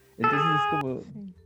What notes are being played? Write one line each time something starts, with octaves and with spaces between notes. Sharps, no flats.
A4
G#4